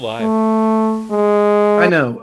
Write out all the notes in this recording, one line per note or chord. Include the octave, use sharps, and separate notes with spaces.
A3
G#3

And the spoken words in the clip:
live. I know.